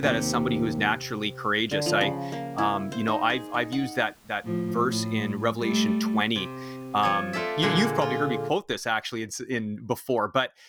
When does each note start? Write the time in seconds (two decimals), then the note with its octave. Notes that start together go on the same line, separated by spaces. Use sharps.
0.03 D#2 C3 G4
1.71 D3
1.86 F3
2.01 C#3
2.32 A#3
2.58 E4
2.92 C5
3.08 D#4
3.30 G#4
3.54 D#4
3.72 F#5
4.44 A2 F3
4.88 A2
5.60 G3 A3
6.36 C3
7.03 F3 C#5
7.33 A3 F4 A4 D5 E5
7.62 A#2 D3 G#3 A#3 D4
8.01 F4